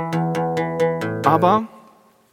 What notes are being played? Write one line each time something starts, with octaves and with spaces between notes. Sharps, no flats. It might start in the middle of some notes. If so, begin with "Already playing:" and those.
Already playing: E3
E2
E2
E3
E3
A2
A2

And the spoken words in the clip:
Aber